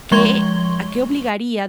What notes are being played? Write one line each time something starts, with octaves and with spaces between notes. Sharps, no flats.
F3 G#3 C6 C#6 G#6 G7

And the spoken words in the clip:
qué ¿A qué obligaría